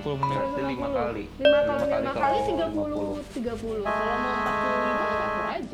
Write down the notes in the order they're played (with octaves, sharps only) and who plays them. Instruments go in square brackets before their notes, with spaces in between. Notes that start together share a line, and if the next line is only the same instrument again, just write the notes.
[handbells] B5
D5
G#5
[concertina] G#3 A3 D#5 E5 G#5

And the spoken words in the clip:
menit. Berarti lima kali. lima kalau Lima lima kali kali kalau 30 30 kalau mau 45 ya atur aja